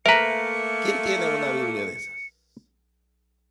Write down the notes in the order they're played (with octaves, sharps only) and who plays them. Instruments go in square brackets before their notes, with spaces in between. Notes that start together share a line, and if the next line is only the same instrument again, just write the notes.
[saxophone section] A3 A#3 [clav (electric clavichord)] A#4 B4 [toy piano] E5 A#5 [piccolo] C#7